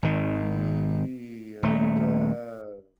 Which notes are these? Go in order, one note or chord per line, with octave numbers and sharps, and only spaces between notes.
G#1 D#3
D#1 A3